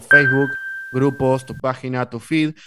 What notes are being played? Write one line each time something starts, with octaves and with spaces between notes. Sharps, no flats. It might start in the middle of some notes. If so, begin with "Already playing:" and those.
G6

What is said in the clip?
Facebook, grupos, tu página, tu feed.